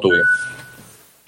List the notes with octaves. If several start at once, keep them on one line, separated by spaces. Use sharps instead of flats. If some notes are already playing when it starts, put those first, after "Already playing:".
F#6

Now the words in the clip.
tuyo.